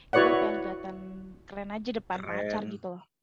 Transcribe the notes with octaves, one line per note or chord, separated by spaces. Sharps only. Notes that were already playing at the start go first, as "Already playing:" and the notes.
E4 F#4 B4 C#5 D5 F#5